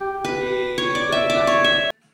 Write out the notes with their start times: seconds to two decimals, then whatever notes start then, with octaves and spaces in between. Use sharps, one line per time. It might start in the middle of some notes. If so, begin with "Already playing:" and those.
Already playing: G4
0.24 B4
0.78 C#5
0.95 D5
1.12 E5
1.30 D5
1.47 C#5
1.64 E5